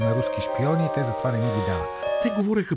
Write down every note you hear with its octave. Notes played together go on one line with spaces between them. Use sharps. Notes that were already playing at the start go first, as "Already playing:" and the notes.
Already playing: D#4 C#5
C5
G4
D#4
A#4
F#4
G#5
D5 D#5